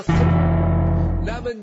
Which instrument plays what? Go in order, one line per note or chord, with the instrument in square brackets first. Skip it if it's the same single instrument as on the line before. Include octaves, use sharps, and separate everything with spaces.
[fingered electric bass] F1 E3